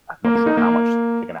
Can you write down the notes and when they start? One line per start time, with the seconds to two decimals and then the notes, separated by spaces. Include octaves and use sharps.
0.24 A#3
0.35 A#3
0.46 D#4
0.57 A#3